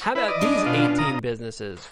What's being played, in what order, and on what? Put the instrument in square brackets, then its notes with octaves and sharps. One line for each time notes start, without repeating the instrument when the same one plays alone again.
[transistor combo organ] E4 B4
D5 D#5
[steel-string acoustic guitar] C#4 D4
[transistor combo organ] B2 F4
A#5 D#6